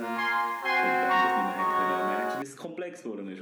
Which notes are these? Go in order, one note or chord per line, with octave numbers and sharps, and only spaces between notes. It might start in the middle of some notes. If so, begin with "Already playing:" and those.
Already playing: A#3 F4
G#5 C6
C4 F#4 G#5 C6
A#5 C#6
G#3 C#4 F#4 A#5 C#6